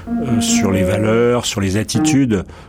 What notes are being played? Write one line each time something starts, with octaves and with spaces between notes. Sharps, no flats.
A#3
A#3
A#3
F#3
D#3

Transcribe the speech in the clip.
sur les valeurs, sur les attitudes